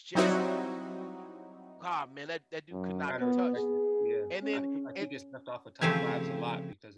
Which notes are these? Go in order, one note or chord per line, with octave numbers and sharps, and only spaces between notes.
F#3 G3 C4 D#4 E4 F#4
F#2
B3
G#4
C#4
C#3 F3 A3 C4 G4 G#5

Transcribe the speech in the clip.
just God, man, that, that dude could not be touched. Yeah. And then like and, he gets left off of top fives a lot because